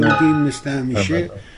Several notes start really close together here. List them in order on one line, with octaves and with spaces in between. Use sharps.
F#6 G#5 D#6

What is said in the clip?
بودین مثل همیشه بله.